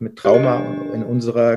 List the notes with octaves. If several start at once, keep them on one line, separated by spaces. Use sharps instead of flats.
G4
D#5
D4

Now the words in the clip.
mit Trauma in unserer